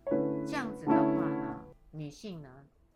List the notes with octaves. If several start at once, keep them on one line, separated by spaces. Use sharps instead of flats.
C#5
D3 A3 C#4 E4 B4
D3 A3 C#4 E4